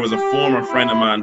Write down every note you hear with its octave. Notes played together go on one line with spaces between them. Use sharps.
G4
E4